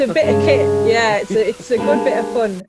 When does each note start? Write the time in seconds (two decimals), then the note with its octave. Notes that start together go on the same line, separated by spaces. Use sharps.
0.22 G2 C#3 G#3
0.99 B4
1.77 G3 G#3 A#3 D4 G4 B4